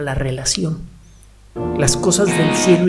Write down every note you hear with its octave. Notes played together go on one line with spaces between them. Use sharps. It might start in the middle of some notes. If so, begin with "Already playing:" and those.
E2 A#2 D4
B2 F3 G#3 D#4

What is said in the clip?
la relación las cosas del cielo